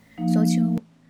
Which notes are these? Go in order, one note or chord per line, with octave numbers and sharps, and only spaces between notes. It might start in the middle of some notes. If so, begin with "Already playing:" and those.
F3 A#3 D#4